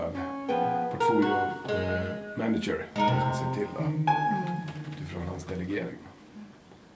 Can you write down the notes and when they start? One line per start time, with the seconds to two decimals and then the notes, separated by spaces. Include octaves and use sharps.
0.15 C#4
0.48 F3 B3 G#4 B4 G5
1.00 A#4
1.22 F#4
1.69 G#3
2.96 G#3 D#4 A#4
3.08 C3
3.79 D3 D#3
4.07 G#5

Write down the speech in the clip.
en Portfolio eh, Manager som ska se till då, Mm. utifrån hans delegering.